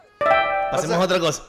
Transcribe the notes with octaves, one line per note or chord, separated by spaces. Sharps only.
D5 E5 G5